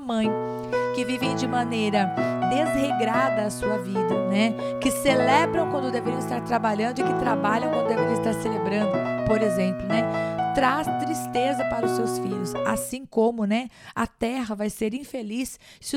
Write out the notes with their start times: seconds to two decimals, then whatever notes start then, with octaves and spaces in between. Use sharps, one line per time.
0.24 B2 A4
0.72 B4
1.21 A2 E3
1.94 F#5
2.17 B2 E5
2.42 F#5
2.66 E5
2.90 F#5
3.14 B2 E5
3.26 E5
3.62 B4
3.95 A4
4.10 B2 C#5
4.59 C#5
4.83 C#5
5.07 A2 E3 D#5
5.19 E5
5.31 B4
5.44 A4
5.56 F#4
6.04 A2 E3
7.00 A2 E3 F#4
7.25 C#4
7.49 B3
7.61 D#4
7.73 C#5
7.85 A4
7.97 A2 E3 B4
8.45 A4
8.57 A4
8.81 C#5
8.93 B2 E5
9.05 E5
9.18 D#5
9.30 E5
9.42 D#5
9.90 A2 E3 E5
10.14 E5
10.38 F#5
10.86 B2 F#5
11.35 F#5
11.59 E5
11.83 B2 F#4
12.32 G#4
12.55 C#5